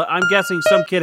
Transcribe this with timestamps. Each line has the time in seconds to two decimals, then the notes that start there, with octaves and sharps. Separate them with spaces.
0.22 F6
0.66 D#5